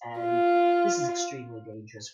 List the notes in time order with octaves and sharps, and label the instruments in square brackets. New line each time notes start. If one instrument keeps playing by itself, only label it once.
[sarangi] F4